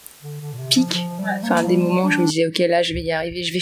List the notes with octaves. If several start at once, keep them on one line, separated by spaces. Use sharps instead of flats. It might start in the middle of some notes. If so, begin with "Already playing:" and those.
D3
D3
A#2
C3
F3
F3
G3
A#3
F3
G3
D4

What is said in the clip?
pic. Enfin, des moments où je me disais, ok, là, je vais y arriver, je vais